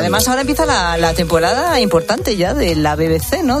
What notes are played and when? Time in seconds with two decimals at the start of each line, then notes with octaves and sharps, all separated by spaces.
0.06 B4
0.96 B4
1.31 B4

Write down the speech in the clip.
Además, ahora empieza la, la temporada importante ya de la BBC, ¿no?